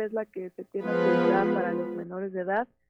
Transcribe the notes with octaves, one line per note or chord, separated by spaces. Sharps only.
F3 G#3 B3 F4 B4